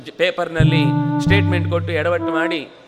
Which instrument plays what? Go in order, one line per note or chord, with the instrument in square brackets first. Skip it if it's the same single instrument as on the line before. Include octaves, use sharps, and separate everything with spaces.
[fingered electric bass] C3 D#3 E3 [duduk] D4
[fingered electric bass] G2 E3
[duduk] E4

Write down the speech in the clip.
ಪೇಪರ್ನಲ್ಲಿ ಸ್ಟೇಟ್ಮೆಂಟ್ ಕೊಟ್ಟು ಎಡವಟ್ಟು ಮಾಡಿ,